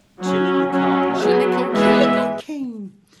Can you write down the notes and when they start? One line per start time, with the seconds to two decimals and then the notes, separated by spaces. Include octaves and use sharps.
0.20 F#3 C#4
0.71 F#3 C#4
1.21 F#3 B3 G#4
1.72 E3 G#3 B3 E5